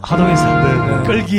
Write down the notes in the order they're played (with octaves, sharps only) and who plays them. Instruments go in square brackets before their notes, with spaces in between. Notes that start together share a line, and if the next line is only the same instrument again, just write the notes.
[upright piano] F#1 C2 E4 [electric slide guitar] D#3 F3 A#3 [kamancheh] F4 [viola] F5